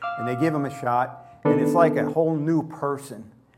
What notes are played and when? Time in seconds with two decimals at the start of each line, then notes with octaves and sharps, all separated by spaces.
0.02 F5 D6 E6 F6
1.45 D#3 B3 D4 A4 B4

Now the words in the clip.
and they give him a shot, and it's like a whole new person,